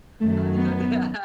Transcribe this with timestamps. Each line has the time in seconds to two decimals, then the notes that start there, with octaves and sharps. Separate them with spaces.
0.21 F#2 D#3 F#3 A3
0.59 B3